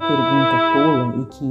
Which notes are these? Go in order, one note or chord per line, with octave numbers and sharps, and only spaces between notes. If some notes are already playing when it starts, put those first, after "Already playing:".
Already playing: E4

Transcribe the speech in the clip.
pergunta tola e que